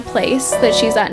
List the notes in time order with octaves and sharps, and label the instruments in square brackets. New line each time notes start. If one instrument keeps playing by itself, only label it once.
[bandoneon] E3 F#4
[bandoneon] D2 F#3 B5 [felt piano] D5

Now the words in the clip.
place that she's at